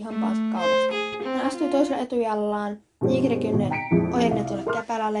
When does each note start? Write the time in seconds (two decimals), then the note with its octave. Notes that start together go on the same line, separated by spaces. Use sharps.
0.10 A3
0.59 C5
0.92 G#4
1.23 C4
1.56 F4
3.01 G2 B2 F3 G#3 C4 C#4
3.53 G#1 G#2 B2
3.70 G5 A#5 B6 C#7 D7
3.91 A#1 F2 G#3 E4 G#4
4.31 C2 F5
4.66 G#4 A#4 E5 C6 D6 F6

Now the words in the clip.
hampaansa kaulasta. Hän astui toisella etujallaan tiikerikynnen ojennetulle käpälälle